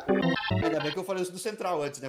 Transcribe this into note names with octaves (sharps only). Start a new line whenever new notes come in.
G3 C4 F#4 G#4 D5
E3 F3 C4 A#5 C6 A#6
G#5 A5 C6 E6 G6 A6
G#2 F#3 E5 A#5
E4 A4 F5
G#5 A#5 C6 F6 G6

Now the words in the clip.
Porto. Ainda bem que eu falei isso do Central antes, né?